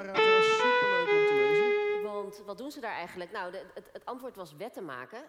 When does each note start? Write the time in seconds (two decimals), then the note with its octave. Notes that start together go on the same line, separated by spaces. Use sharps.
0.15 A4
0.61 B4
1.07 G#4